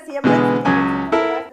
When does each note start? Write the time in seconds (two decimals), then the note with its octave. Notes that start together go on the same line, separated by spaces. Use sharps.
0.24 B2 D3 E3 G#3 B3
0.65 C#2 F#3 C#4 G#5
1.12 E4 A4 A#4 E5